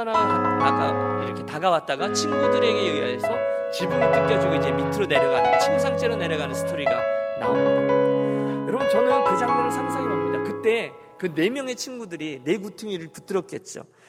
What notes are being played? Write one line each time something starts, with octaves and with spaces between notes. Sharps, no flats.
G#2 F#3 B3 G#4 B5 E6
B5 E6
B5 E6
G#5 C#6
G#2 G#3 B3 G#4
C#5
B4
E5
C#5
F#2 C#3 E3 C#4 B4
C#5
B4 E5
B4 E5
C#5
B4 E5
G#5
F#5
E5
F#2 E3 G#3 C#5
C#5
E5
C#5
C#3 G#3 C#4 G#4 B4
C#5
C#5
C#5
B4
C#5
B4
G#5 C#6
G#2 E3 C#4 E4 G#4 B5 E6
G#5 C#6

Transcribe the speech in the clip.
하나 나가 이렇게 다가왔다가 친구들에게 의해서 지붕이 뜯겨지고 이제 밑으로 내려가는 침상째로 내려가는 스토리가 나옵니다. 여러분 저는 그 장면을 상상해 봅니다. 그때 그 네 명의 친구들이 네 구퉁이를 붙들었겠죠.